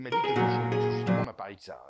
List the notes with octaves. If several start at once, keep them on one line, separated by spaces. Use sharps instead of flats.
A#4
G#4
A#2 F#3 F#4
G#4
A#2 F#3